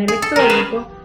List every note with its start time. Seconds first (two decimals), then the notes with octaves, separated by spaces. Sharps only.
0.08 G#4
0.22 A4
0.36 C3 A#4
0.50 C#3 B4